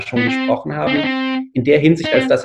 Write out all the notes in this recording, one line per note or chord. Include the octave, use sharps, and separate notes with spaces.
B3
C4
C4
D#4
C4
D#4
C4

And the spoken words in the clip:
schon gesprochen haben, in der Hinsicht, als dass